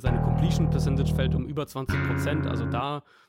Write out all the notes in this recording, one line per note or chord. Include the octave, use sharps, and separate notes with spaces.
D#1
F2 C#3